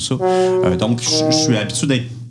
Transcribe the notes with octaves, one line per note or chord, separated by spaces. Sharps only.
F#3
D#3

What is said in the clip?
ça. Euh, donc, je suis habitué d'être